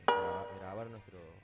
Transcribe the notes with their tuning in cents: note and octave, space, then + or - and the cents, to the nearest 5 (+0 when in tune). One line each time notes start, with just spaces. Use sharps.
D4 +0 A#4 +45